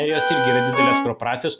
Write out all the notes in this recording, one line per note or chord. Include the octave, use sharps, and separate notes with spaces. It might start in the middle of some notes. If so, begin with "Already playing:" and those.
B4 G5
C#4 C#5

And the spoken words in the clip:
ir jos irgi yra didelės korporacijos,